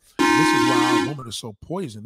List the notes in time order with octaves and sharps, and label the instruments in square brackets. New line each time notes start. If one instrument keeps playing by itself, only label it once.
[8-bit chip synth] C#4 D#4 F4